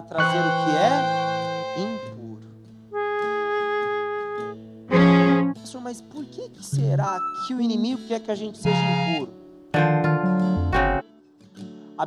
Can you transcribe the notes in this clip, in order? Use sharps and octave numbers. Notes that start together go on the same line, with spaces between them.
E3 C5 G5 C#6 F#6
G#4
F3 C#4 G#4
C#3
E6
A#3
C#3 F3 F5 G#5 A#5
D3 D#3 F3 C5
D#3 F4
F#3
F2
G1 C#3 C4 F#4